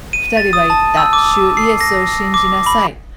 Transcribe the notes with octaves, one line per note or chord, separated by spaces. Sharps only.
D#7
A6
D#6
A5
E6
D6
C7
A#6
D6
B5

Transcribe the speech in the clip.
2人は言った。主イエスを信じなさい。